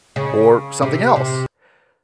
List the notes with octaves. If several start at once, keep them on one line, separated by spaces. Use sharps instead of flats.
C#3
C3
C3